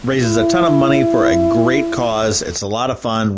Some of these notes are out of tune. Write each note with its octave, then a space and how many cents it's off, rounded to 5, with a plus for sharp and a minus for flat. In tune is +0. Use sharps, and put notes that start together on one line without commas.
E4 +25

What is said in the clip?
Raises a ton of money for a great cause. It's a lot of fun.